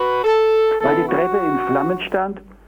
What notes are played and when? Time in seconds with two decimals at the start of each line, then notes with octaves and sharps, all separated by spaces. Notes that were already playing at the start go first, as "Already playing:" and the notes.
Already playing: F#4 B4
0.24 A4
0.80 E3 B3 E4 A4
1.09 F#4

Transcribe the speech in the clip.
Weil die Treppe in Flammen stand,